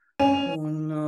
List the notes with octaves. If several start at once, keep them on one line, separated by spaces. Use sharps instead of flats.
C#4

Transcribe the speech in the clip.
un